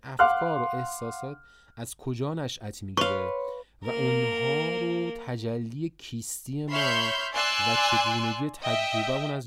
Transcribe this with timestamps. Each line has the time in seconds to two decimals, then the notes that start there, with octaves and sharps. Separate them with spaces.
0.19 F5 F#5 C6 D6 F6 F#6
2.97 B4 C#5 F5 C6 C#6
3.84 A#3 A#4
6.71 C#5 E5 B5 C6 F6 G6
7.35 D5 G#5 C6 E6 F#6
8.61 D#5 E5 G5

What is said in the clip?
افکار و احساسات از کجا نشأت می‌گیره و اونها رو تجلی کیستی ما و چگونگی تجربه اون از